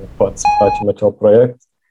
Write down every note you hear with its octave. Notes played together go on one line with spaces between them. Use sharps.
G#5